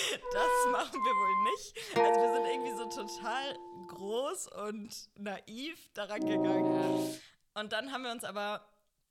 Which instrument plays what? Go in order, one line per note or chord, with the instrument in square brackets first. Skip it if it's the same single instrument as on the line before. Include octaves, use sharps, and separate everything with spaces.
[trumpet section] B4
C6
[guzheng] A#3 [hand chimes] F4 A5
[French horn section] C3 F#3 D#4